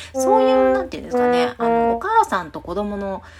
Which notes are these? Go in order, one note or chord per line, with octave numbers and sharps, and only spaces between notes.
C4
B3
A#3